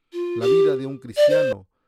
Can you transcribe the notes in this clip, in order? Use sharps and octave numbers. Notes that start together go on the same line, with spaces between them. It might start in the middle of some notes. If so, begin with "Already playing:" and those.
F4
G4
D5
C5